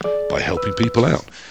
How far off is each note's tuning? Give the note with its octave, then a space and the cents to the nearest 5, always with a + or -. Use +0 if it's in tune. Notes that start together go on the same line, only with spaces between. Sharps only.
G#4 +35 D5 +0
B4 +0 E6 +0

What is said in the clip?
by helping people out.